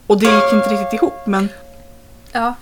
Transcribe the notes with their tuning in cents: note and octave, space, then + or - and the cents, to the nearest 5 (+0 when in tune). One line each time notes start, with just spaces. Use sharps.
C#5 -15 F5 +0 D6 +0